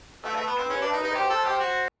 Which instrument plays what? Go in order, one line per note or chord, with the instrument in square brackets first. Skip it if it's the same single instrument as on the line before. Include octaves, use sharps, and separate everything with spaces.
[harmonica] A3 [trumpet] B4
[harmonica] A3
B3
C4
C#4
D4
D#4
D#4
[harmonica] G4 [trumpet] C5
[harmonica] A4
G4
F#4